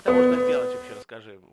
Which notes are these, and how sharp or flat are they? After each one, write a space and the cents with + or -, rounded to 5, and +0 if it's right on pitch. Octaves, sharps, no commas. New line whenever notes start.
B3 +25